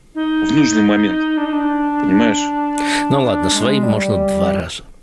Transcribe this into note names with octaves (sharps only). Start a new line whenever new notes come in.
D#4
D4
D#4
D4
D4
G#3
G3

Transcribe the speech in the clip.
в нужный момент. Понимаешь? Ну ладно, своим можно два раза.